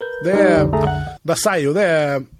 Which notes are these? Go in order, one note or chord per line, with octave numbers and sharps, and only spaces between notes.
A#4 B4 G6
G3 D#4
B1 F2 D3
A3 G#4 A#5
F#5